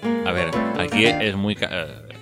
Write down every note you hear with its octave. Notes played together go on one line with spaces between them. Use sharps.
G#3 A#3 A#4
E2 C#5
G3 A3 C4 F4 B4 C#5
D3
G3 A3 A#3 D#4
D#2 D#3 D4 F4 A4 F5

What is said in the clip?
a ver, aquí es muy eh,